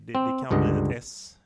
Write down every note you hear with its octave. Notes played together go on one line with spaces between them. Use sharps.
C4
C#2 G2 D3 D#5